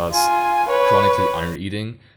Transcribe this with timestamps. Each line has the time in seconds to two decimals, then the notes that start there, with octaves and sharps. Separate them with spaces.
0.12 F4 G#5
0.68 B4 C#5